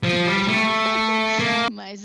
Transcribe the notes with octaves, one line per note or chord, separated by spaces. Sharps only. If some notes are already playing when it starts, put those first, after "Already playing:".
F3
G3
A3
A#3